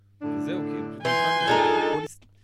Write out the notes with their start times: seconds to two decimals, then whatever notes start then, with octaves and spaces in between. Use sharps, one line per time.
0.21 A2 D3 D4
1.05 E3 G#5 C6 G6
1.48 G#3 D4 D#4 F4 A4 A#4